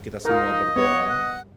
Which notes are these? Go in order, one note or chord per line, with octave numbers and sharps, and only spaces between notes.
D#4 F4 A#4 D#5
B3 C#5
F#5